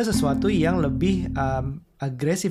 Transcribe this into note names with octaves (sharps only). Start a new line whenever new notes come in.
D#1 A3 C4